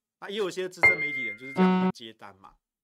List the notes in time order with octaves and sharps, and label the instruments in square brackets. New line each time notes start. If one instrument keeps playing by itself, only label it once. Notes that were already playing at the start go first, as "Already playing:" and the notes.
[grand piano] C7
[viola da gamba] F#3